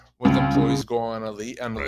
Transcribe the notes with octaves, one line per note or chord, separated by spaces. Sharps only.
C#2
C#3